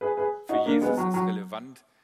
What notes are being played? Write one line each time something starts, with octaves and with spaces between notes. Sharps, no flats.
G#4 B4
G#4 B4
D#4 F#4
A#3 D4
G#3 B3
F#3
F#3